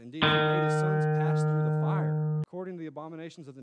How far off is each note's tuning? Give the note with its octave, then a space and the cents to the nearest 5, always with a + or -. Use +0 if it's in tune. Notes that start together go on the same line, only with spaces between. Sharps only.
D#3 -25